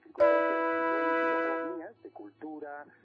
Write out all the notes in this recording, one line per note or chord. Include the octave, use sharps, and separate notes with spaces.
E4 B4 D5